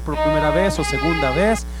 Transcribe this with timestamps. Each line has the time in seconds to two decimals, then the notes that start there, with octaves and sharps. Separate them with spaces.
0.14 D#4
0.77 G#4